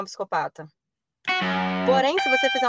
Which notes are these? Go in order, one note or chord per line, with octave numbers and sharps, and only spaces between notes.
F#4
F#2
G5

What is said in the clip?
um psicopata. Porém, se você fizer